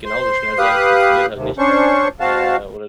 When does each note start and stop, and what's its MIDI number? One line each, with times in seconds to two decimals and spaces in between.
0.05 0.58 72
0.05 0.58 84
0.58 1.26 67
0.58 1.26 71
0.58 1.26 77
0.58 1.26 87
0.58 1.26 90
1.35 1.51 39
1.35 1.51 48
1.58 2.08 61
1.58 2.08 62
1.58 2.08 72
1.58 2.08 85
2.20 2.57 60
2.20 2.57 66
2.20 2.57 77
2.20 2.57 81